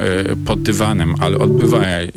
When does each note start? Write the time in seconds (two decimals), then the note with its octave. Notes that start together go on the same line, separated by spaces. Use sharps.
0.11 G2 D4
0.30 D3
0.48 D3 E4
0.67 G2
0.84 D3
1.03 D3
1.21 D3 G4
1.34 F#4
1.39 D3
1.46 F#4
1.58 E3 E4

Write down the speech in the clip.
y, pod dywanem, ale odbywa,